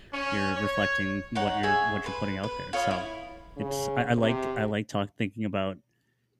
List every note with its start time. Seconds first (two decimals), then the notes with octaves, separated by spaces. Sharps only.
0.13 C#4
0.57 C#5
1.35 D#4 C#5 F#5
1.63 G#4 E5 G#5 C#6
2.04 B4 C5
2.43 B4
2.73 F4 C#5 D#5 B5
2.91 E4
3.57 C#3
4.18 C3